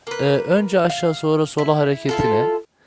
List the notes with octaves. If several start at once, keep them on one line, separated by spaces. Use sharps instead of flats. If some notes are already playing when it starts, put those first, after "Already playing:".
A#3 B4
F5
E4
E4 F4 A4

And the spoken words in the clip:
e, önce aşağı sonra sola hareketine